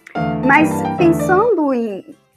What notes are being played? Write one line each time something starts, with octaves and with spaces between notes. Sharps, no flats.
E2 D3 A3 F5
A5
G2 E3 G3 A#3 G5
A5
F5
G5
E2 D3 A3 E5
D5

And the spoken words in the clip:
Mas pensando em